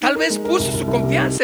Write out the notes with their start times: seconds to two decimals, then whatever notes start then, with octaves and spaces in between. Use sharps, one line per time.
0.01 D#4
0.15 A#4
0.30 G#3
0.44 A#4
0.59 C2
0.74 C2
0.88 C2
1.03 C3
1.18 D#4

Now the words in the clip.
tal vez puso su confianza